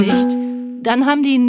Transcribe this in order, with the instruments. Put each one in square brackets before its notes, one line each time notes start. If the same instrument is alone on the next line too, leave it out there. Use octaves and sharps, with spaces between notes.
[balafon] B3 B4